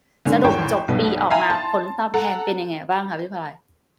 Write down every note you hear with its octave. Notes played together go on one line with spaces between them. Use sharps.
G#2 D3 A#3 C#4
G#1 E2 G4 C5 C#5 G5
B1 G2 B2 B3
E5 F5 G5 G#5 A#5 B5
A5 C6 A6
A4 F#5 A#5